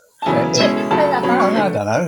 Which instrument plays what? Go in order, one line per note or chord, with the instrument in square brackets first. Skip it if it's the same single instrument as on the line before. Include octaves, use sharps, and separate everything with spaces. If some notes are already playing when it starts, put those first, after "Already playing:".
[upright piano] A5
E2 C#3 F#3 C#4 E4 G#5
B2 G#3 C#4 E4
C#2 C#3 F#3 A3 A5
B2 F#3 C#4 B5
C#6
D3 A3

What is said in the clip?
uh, it, I, I don't know.